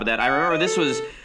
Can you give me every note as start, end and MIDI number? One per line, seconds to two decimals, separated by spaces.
0.20 0.47 78
0.50 0.63 75
0.66 1.05 69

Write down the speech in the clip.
of that. I remember this was